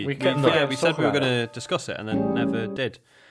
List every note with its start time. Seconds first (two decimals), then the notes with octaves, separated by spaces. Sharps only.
0.21 D5 A5 D#6
2.12 A1 G3 C#4 G#4 C#5 G5